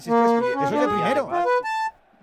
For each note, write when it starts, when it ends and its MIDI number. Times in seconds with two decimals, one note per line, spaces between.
0.08 0.39 58
0.41 0.54 71
0.54 0.68 61
0.73 0.85 62
0.86 1.17 68
1.32 1.44 65
1.45 1.58 71
1.64 1.87 81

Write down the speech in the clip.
Si es que es- Y- eso y- es de y primero. además,